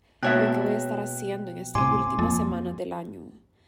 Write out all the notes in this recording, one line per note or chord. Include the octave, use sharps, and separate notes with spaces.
B2 G#3 A#3 C#5 E5 G5 F#6
A2 C3 G#5 C6 D6
F2 A#3 F4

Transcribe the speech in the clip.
lo que voy a estar haciendo en estas últimas semanas del año